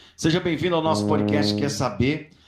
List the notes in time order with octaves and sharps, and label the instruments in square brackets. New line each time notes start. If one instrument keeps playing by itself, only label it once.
[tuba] G#2